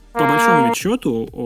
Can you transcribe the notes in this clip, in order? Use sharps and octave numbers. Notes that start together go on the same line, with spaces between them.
A#3